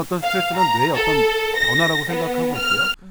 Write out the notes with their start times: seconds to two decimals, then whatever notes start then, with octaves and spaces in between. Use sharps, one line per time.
0.23 F5
0.58 A#5
0.95 A4
1.58 A#6
2.10 B3
2.57 F6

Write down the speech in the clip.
어떤 스트레스는 뇌의 어떤 변화라고 생각하고 있고요.